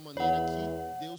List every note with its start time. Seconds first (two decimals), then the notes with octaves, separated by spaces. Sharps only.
0.17 E2 C#5 F#5